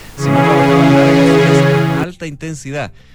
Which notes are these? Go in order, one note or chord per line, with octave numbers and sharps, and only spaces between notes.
C#3 E3 C#4 G#4